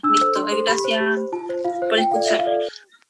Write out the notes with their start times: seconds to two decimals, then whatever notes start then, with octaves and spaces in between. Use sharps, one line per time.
0.03 D4 E6
0.20 A4 C5
0.36 D4 C6
0.52 A4 C5
0.68 G4 B5
0.85 C5
1.00 G4
1.17 C5
1.32 F4 A5
1.49 C5
1.65 F4 F5
1.82 C5
1.97 F4 G5
2.11 A4 D5 F5
2.25 E5
2.30 F4
2.39 F5
2.46 A4 D5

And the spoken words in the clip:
Listo. Eh, Gracias por escuchar.